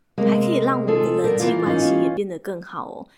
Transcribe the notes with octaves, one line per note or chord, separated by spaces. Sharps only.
C3 G#3 A#3 C4
F4 G#4 A4
G3 B3 A#4
E3 A#3 F4
C#4 D#4 F5